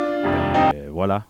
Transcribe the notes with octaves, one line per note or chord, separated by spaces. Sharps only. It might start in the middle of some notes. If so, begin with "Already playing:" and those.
Already playing: D4 F4
F2 C3 G3
C4 D#4